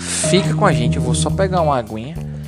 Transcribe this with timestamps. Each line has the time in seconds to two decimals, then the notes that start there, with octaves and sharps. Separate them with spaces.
0.24 D#3 D#5
0.44 D#3
0.64 D#3
0.84 E2
1.04 D#3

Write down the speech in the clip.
Fica com a gente, eu vou só pegar uma aguinha